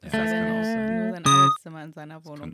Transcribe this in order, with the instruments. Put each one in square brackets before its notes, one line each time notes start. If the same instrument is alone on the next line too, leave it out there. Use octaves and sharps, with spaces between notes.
[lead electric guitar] A3
[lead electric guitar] C#3 [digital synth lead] D#6